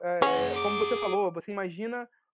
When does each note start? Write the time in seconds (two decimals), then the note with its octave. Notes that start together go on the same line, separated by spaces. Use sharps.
0.22 C#4 G#4 F#5
0.53 D6